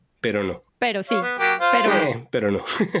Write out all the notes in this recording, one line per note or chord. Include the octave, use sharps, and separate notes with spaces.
C#5 F5
B3
F#3 A#3 G4
F4 C5 F5
D#3 G#3 G4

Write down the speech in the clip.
pero no. Pero sí, pero no. Eh, pero no.